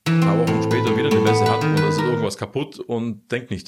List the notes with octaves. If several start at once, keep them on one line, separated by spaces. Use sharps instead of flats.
E3
C4
A2
B4
A2
A2
B3
B4
D#3
B4
A#4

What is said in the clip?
paar Wochen später wieder eine Messe hat und es ist irgendwas kaputt und denkt nicht